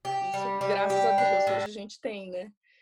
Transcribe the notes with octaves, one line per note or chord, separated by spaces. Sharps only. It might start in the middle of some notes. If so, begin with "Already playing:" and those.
G4
G3
G3
G4
D4
A2